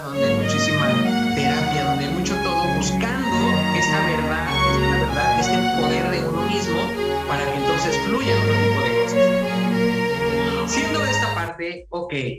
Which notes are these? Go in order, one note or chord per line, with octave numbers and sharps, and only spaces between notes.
G#2 F#3 A#3 C#5
D#5
G#2 F#3 A#3
F#5
D#2 D#3 F#3 A#3
C#2 C#3 F#3
G#5
C#2 C#3 F#3
F#2 D#3 F#3 A#3 A#5
D#2 D#3 A#3
C#2 C#3 F#3 A#3 C#6
A#5
A#2 F#3 A#3 G#5
F#5
C#2 C#3 F#3 A#3
F#2 F#3 A#3 G#4
A#4
D#2 C#3 F#3 G#4
G#4
C#2 C#3 G#3 G#4
A#4
G#2 F#3 A#3 A#4
A#2 F#3 A#3
C#5
A#2 F#3 A#3 G#4
A#4
D#2 C#3 F#3 A#3
G#2 G#3 A#4
A#5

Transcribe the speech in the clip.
donde hay muchísima terapia, donde hay mucho todo buscando esta verdad, esta verdad, este poder de uno mismo para que entonces fluyan otro tipo de cosas. Siendo esta parte, ok,